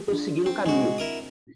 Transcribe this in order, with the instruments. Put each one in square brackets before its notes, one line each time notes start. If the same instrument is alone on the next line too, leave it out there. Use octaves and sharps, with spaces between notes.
[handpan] D4 F4 G#4
[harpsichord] C4
[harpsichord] G#3 F#4 [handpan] C4
[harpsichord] E4 A#4 D#6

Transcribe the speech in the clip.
estou seguindo o caminho.